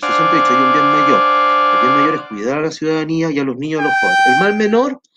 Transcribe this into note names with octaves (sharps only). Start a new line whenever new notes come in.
D4 C5 D5 F5 F#5 G#5
G5